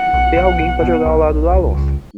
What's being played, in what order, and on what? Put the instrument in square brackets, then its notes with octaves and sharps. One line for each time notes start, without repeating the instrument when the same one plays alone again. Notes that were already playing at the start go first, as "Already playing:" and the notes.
Already playing: [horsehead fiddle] F#5
[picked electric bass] B1
B1
B1
B2
B1
B1
C#2
C#2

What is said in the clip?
ter alguém para jogar ao lado do Alonso.